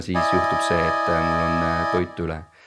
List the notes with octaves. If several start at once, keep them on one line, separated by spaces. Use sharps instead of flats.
E4 D5 D#5 G#5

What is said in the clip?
siis juhtub see, et mul on toitu üle